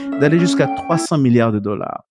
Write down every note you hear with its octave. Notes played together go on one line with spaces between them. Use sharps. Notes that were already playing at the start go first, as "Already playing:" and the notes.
Already playing: C#4
E5
C#4
G5
E4